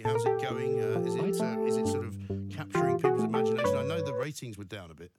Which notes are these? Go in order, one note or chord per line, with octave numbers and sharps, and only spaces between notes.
A#2 A4
A#4
G4 A4
A#2
F3
A3
G2
G2
E3 F4 G4
F#4 G#4
A3
G4 A4
D5
G2 B4 C#5